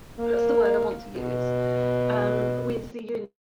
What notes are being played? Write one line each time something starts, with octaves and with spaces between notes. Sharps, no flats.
A#3
B2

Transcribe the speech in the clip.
That's the word I want to use um, with the